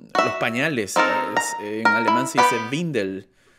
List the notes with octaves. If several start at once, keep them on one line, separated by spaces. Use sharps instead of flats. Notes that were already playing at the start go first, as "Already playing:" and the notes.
F#4 E5
C4 D#4 A4 A#4
A#5
A#4
E4
B3 G4 B4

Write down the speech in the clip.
los pañales, ah, en alemán se dice Windel,